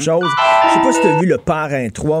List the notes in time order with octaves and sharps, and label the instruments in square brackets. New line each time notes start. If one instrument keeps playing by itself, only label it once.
[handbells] B5 D6 F#6
E5 G5 A5 B5 C6 E6
E4 D#5 A#5 A6
B4 A5 A#5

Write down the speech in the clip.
chose. Je sais pas si tu as vu le Parrain 3.